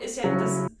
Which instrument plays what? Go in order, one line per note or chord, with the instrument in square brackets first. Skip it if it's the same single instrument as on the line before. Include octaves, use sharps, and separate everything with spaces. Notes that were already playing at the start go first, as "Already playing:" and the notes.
[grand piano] C#3 F#3 C#4 [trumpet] E4